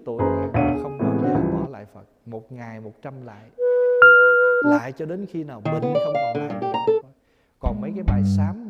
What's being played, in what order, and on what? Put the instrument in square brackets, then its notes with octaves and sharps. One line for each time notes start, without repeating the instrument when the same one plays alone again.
[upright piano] F#1 F#2 G#4 B4 C5 A#5
E1 D2 D4 C#5 F5 D#7
G#4
A2 C3 E3 G#3 B3
D3 C4 C#4 F#4
C#2 E3 F3 G3
[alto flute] B4
[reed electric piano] F6
[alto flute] D4
[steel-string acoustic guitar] D#3
B3
D5
F5
D3
G2
G4
A#5
A4
[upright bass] G#3
G2